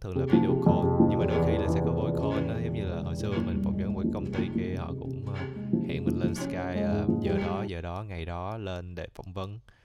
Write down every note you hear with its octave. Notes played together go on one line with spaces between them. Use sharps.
C3
F3
C3
F2
C3
F3
E2
E2
E3
E3
E2
E2
C#3
E3
E2
E1
E1
E1
A#2
F3
C2
G#3
G#3
F3
C3
F3
F3
C3
C3
C3
C3
C3
G#3
F3
C3
F3
F3
C#4
C#4
G#3
G#2
F3
G3
G3